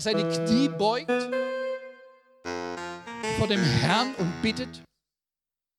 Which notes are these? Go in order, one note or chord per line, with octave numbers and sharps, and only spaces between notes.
E3
B3
C5
F2
F3
A#3
A3
A#2
G#3
E2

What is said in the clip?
seine Knie beugt vor dem Herrn und bittet?